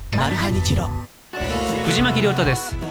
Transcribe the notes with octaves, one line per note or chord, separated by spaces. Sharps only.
A2 G#3 D4 F#4 A5
A3 A#3 E4
C3 G4 A4
F#5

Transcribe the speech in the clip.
マルハニチロ。藤巻亮太です。